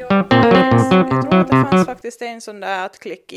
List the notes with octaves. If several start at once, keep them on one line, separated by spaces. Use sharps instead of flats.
G3
A#2 C4
A#3
F#3 C4
A#2
F#3
C3
F#3
C3
F#3